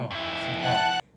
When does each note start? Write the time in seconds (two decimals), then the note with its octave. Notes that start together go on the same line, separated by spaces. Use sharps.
0.11 F2 E4
0.63 F#5 A5 F#6